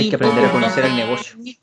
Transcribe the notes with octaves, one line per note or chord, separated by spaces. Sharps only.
C#3
G3
F#3
G#3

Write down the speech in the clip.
Hay que aprender a conocer el negocio.